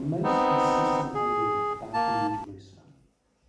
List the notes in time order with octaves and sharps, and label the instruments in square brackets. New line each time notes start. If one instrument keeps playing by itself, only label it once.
[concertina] B3 C4 D#4
G#4
A#3 A5